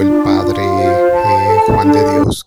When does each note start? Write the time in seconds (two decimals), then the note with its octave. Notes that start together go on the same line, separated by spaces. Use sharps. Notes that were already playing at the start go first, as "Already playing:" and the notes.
Already playing: D4
0.09 F4
0.43 F4
0.78 C5
1.13 A5
1.47 A4
1.82 D4